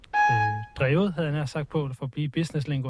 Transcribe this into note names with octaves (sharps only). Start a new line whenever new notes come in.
G#5